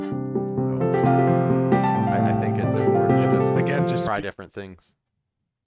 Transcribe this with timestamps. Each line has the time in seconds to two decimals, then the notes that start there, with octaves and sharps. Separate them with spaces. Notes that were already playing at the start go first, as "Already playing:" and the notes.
Already playing: G3 D4
0.11 C3
0.35 G3
0.57 C3
0.80 F3 A4
0.94 G4
1.03 C3 F4
1.18 G4
1.27 F3
1.50 C3
1.72 G3 G4
1.84 A5
1.95 A2 G5
2.07 F5
2.19 A2
2.41 A2
2.63 C3 D5
2.74 A4
2.80 G4
2.87 G3
2.95 F4
3.09 C3 G4
3.25 G4
3.32 G3
3.40 A4
3.56 F3
3.78 F3